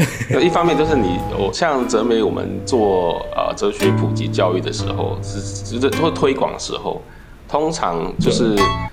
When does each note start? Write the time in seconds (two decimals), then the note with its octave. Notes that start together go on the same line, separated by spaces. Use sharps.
0.37 E3
0.65 D#3 G4 D#5
0.84 A#1 G#2
1.78 C4 E4
2.20 G2
2.72 D5
3.34 C#4
3.80 A2 D4
4.79 G2
5.92 C4 C#5
8.19 E3 G#3 B3
8.57 D#1 A#1 C#4 E5 A5 C#6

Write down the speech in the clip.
一方面就是你我像哲媒，我们做呃哲学普及教育的时候，是就是会推广的时候，通常就是。